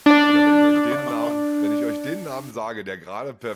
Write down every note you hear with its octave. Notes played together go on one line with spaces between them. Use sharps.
D4 D5